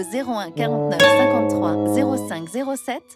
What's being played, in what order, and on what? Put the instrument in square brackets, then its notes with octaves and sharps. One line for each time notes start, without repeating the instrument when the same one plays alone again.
[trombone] D3
[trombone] G#2 [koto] C#5 A5